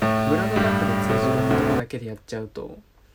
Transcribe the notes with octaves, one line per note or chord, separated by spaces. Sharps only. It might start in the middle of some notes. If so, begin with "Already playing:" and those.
A2 A3
G2 G3
A2 A3
C3
C3
D2 D3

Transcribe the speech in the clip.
村の中で通じる言葉だけでやっちゃうと